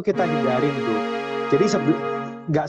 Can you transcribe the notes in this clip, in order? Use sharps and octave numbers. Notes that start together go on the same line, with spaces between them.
C#3 A#3 G#4